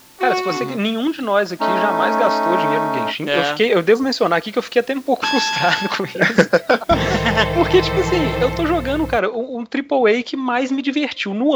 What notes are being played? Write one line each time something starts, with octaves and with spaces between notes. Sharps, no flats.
F#4
A3 C#4 D#4
A5 G#6
B1 G#2 D#3 E3 G3 A4 C5